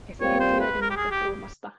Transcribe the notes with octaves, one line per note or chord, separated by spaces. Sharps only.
A#2 G3 C4 F4 C#5
C5
B4
A#4
G4
G#4
G4